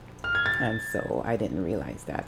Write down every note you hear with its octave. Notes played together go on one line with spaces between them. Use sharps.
F6
G#6
A6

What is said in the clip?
And so I didn't realize that.